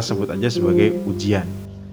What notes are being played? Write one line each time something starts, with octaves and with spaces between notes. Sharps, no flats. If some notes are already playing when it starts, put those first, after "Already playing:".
G3
F3